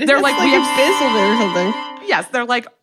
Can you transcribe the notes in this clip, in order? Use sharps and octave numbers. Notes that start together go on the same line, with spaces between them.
C4 D4 B5 C6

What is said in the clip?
They're That's like, like, we have- embezzlement or something. yes, they're like,